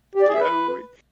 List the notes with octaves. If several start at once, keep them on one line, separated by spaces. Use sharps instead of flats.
G4
D5
G#4
E5
B4